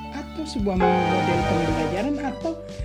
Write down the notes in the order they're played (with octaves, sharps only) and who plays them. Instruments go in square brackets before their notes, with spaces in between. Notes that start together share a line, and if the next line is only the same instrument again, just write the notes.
[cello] G#2 G5 [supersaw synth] B3 D#4 A#4 [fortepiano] G#4 C5 F#5